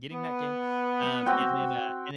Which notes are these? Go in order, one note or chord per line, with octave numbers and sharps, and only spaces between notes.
B3
C4 F#4 G5